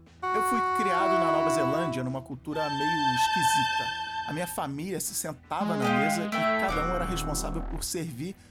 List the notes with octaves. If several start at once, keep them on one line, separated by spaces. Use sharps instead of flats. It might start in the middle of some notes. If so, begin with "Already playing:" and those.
F#4
E4
A5 G6
G#3
F4 G4 D#5
A3 E4 E5 G5
D#1 C4 F#4 D6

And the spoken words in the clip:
Eu fui criado na Nova Zelândia numa cultura meio esquisita. A minha família se sentava na mesa e cada um era responsável por servir